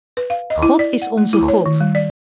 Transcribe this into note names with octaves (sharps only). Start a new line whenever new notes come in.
B4
F5
D#5
E4
D5
F#5
A3
E4
C#5
D#3
G3
D5